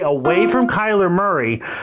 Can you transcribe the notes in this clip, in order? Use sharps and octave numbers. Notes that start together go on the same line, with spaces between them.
F4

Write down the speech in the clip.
away from Kyler Murray,